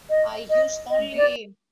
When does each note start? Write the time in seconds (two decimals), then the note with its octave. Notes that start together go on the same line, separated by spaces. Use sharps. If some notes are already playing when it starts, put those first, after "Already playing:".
0.10 D#5
0.50 D#5
0.90 D#5
1.17 D5